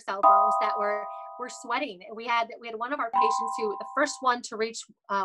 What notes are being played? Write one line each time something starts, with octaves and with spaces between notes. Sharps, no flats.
E5 F5 G5 B5 C6 D#6
G5 B5 C6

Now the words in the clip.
cell phones, that were were sweating. We had we had one of our patients who the first one to reach uh,